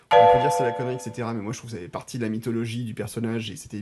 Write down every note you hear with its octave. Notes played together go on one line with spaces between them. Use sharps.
B4 D5 F5 A5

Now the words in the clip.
On peut dire c'est la connerie, etc. Mais moi, je trouve que ça fait partie de la mythologie du personnage et c'était